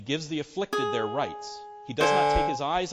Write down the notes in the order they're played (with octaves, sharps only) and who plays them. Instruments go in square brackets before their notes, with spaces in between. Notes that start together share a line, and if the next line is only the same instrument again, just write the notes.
[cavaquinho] G#4
[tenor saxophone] D3 [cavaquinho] C5 G#5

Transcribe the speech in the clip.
gives the afflicted their rights. He does not take his eyes